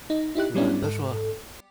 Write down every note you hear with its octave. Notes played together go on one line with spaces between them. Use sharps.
D#4
D#4 E4 G4 F#6
F#3 G3 B3 C#4 D4 E4
G#2 A4